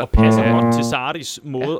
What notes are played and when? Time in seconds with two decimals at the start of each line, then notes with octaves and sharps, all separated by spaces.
0.17 A2
0.46 A#2